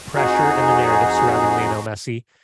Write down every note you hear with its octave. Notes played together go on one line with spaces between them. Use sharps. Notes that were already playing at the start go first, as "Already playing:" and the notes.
F2 D#4 F#4 G#4